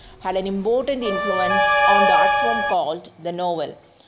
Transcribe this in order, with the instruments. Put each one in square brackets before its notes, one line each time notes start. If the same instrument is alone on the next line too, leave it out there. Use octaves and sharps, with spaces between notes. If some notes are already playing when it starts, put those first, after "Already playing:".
[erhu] D5
[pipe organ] G#5